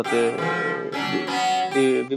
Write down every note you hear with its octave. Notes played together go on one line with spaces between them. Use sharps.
F#2 G4
E3 F3
F#3 C#4 D4
F#3 B3 C#4
G4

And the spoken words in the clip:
att eh, vi, vi, vi,